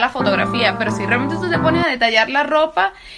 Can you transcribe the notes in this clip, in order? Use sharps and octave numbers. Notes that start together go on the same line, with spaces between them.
A2 G3 C4
A#3
A2 G3
F2 C3 E3 G3